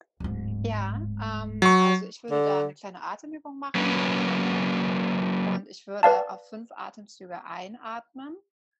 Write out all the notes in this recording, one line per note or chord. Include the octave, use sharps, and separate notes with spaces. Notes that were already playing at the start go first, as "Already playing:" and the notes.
D1 G#2
F#3 C#6
D3
F#3 A#3 C#4 B4
B4 D5 F5 A5